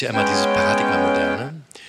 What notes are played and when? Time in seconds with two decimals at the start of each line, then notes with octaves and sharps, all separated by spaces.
0.14 G#3 B3 C#4 G5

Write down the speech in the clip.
ja immer dieses Paradigma Moderne.